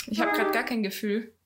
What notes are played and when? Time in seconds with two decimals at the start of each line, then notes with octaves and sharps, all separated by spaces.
0.18 E4
0.25 G#4
0.32 D#4
0.39 G4